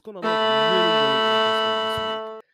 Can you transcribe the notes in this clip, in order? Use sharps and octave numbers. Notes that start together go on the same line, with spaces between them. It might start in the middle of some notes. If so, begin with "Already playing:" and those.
A3 B5